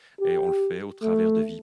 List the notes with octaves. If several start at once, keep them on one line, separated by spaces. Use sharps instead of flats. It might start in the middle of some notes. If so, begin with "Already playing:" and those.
G4
A3